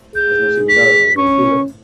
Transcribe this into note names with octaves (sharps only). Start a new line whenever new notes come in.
G#4 G6
B6
C#4 C#6